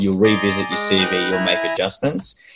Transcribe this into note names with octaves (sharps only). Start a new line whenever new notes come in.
D5 D#5 G#5 A#5 C6 D6
G#3 D#5 D6
D#4 B4 G5 A#5 B5 D#6
E4 E5 G#5 A#5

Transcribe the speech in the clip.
You'll revisit your CV, you'll make adjustments,